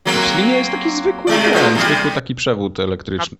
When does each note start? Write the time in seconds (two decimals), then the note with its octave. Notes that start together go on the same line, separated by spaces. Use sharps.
0.05 F#3 A#3 C4
1.27 C3 G#3 D5
1.53 A#2 F4
1.75 C3 G3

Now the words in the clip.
W Slimie jest taki zwykły ten, zwykły taki przewód elektryczny.